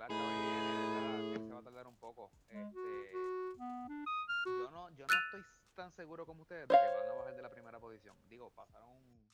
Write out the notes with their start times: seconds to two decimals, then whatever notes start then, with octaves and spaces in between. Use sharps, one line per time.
0.10 A2 D#4 G#4 B4 B5
2.52 G#3
2.74 F#4
3.13 F#4
3.59 B3
3.88 D4
4.07 D#6
4.29 F6
4.46 F#4
5.09 E6 F#6 A6 D#7 F7
6.70 C5 C#5 F5